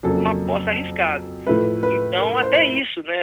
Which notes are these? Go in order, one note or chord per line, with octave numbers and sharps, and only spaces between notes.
F2 C#3 F#3 A#3 A4
A2 F3 A3 B4
B4
A#4
C5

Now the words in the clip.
uma aposta arriscada. Então até isso, né?